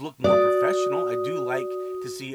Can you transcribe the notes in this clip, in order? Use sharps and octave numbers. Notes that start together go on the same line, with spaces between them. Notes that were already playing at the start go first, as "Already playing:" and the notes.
F#4 D5 D#6